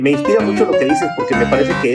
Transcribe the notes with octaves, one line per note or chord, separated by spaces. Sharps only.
D4
C5
G#2
F#4
C#5
G5
F5
B4
C#2
C4
G1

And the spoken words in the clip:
me inspira mucho lo que dices porque me parece que